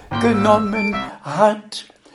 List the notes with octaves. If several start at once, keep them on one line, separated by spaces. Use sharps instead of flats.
G#1 A#2 G5 C6
E6
A4 D7
C2 E5